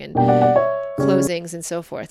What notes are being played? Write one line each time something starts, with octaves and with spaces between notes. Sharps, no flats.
B2 G3 A#3 D4 G5
D5 F#5
D5 F#5
C#5 E5
C#3 G3 C#4